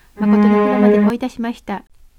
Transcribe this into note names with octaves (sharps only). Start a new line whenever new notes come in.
G#3